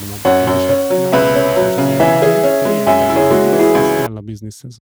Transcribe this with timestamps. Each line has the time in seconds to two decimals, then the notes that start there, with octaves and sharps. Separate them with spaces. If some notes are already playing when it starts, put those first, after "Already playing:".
0.25 F#2 C#5 F#5
0.47 F#2
0.69 C#4
0.90 F#3
1.12 C#2 B4 E5
1.35 C#4
1.56 F#3
1.78 C#3
2.00 E3 E5 G#5
2.22 G#4
2.44 C#4
2.65 G#3
2.86 F#2 E5 G#5
3.09 E4
3.16 G#4 C#5
3.30 G#3 F#4
3.45 F#4
3.53 E3
3.59 E4 G#4
3.75 C#2